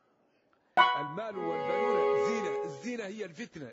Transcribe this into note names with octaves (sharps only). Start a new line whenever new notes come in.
F#5 B5 C#6
B3 G#4 C#5